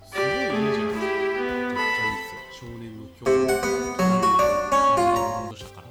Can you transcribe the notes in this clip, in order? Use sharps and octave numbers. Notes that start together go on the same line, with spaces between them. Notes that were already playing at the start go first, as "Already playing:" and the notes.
G4 D5
A3 G#4
E4 G4
B3
A4 B5
C3
F#5
B3
F#3
F#4
D4
C#4
F4
A#5